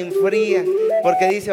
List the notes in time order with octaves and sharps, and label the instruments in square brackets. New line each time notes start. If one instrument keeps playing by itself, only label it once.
[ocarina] F#4
G4
A4
F#4
F#4
G4
A4
E5
F#5